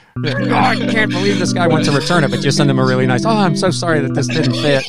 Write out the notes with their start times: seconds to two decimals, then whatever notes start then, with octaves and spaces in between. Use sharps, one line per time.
0.16 B2
0.37 G3 B3 D4
0.59 B2
0.82 G3 B3 D4
1.04 B2
1.26 G3 B3 D4
1.47 B2
1.70 G3 B3 D4
1.92 D3
2.14 G3 E4
2.35 D3
2.57 G3 E4
2.79 D3
3.01 G3 E4
3.23 D3
3.45 G3 E4
3.67 B2
3.88 B3 E4
4.10 B2
4.33 B3 E4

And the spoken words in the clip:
oh, I can't believe this guy wants to return it, but you send him a really nice. Oh, I'm so sorry that this didn't fit.